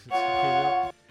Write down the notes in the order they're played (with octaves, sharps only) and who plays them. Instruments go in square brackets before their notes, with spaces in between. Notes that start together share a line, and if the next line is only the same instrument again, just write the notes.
[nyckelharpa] F4 C#5 [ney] F#5